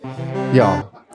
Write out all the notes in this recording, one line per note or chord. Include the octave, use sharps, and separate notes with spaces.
C3
C3 E3
G3
D4